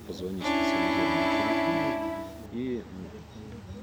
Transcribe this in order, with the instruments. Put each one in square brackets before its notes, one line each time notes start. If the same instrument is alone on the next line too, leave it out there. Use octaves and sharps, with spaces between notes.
[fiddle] C#4 D4 [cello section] E4